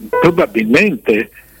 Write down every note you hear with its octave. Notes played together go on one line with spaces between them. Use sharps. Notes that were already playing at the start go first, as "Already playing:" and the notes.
B4